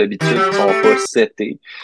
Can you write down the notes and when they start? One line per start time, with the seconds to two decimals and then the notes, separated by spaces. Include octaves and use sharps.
0.21 D#3 G4
0.36 F#3
0.52 G3
0.68 A3
0.83 C4